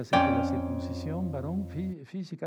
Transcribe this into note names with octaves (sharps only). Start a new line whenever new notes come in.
F2 C#4 D5 G5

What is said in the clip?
hacerte la circuncisión, varón, física,